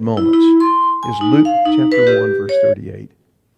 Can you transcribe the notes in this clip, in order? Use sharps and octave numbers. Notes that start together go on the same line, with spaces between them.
E4
E4
C6
G#5
D#4
F5
D#4
B4
G4
C#5